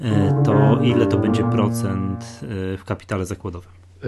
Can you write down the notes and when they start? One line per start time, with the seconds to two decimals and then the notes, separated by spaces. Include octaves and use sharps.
0.11 D3
0.21 C#3
0.36 D3
0.51 C#3
0.67 A#2
0.89 G2
1.12 A2
1.27 A#2
1.43 A#2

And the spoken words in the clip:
to ile to będzie procent w kapitale zakładowym?